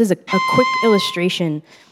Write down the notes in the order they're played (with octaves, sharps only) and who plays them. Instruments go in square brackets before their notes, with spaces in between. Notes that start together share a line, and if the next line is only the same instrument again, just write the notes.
[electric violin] C6